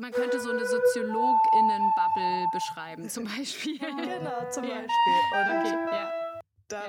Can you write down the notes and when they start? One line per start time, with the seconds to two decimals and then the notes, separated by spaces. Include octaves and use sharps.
0.13 B4
1.10 A5
3.81 C#4
3.97 B3
4.89 A#5
5.33 G5
5.49 E4
5.87 E5